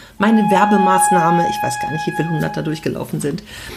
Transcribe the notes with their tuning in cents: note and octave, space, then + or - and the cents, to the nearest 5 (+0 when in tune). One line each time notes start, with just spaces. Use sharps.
G#5 +10